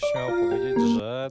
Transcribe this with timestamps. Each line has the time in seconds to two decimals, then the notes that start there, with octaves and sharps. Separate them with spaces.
0.03 D5
0.16 A#5
0.28 F4
0.51 G4
0.76 A#3